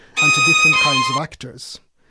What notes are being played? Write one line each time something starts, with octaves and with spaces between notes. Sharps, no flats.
D#6
C6